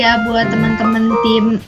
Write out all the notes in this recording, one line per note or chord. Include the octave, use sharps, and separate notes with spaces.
F5
C#3 G3 A3 F4
G2 D#3
A5
D#6
A#4 C5 D6